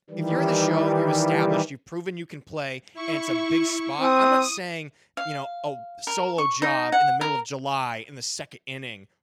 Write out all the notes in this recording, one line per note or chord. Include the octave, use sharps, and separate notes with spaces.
D#3 E3 G3
E4 C#6
C4 D#6
F5
A#4
C#6
D#4
F#5
A#4